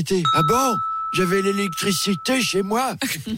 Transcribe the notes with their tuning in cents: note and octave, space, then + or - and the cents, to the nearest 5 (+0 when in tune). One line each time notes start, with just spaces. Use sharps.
E6 -10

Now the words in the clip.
Ah bon? J'avais l'électricité chez moi.